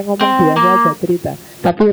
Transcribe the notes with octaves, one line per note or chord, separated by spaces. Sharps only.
C4
A#3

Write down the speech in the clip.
ngomong biasa aja cerita Tapi